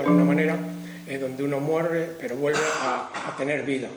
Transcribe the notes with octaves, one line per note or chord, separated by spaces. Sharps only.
F3 D4 B4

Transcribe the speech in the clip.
alguna manera, eh, donde uno muere pero vuelve a, tener vida.